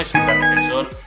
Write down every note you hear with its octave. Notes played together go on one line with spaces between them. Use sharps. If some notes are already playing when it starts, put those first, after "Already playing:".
D#3 B3 D#4 G#5
B5
G#5
G#5